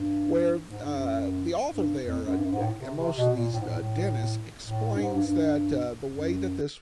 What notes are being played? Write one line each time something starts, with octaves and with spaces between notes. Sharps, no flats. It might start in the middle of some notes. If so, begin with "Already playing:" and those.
Already playing: G2
G#2
G2
F#2
G2
F2
F#2
G2
F#2
G#2
A2
C3
C3
B2
A#2
A2
G#2
A2
A2
A2
G2
G#2
G2
G2
F#2